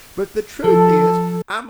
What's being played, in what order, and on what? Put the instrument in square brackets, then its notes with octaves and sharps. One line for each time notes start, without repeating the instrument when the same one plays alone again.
[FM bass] F3 [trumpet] A4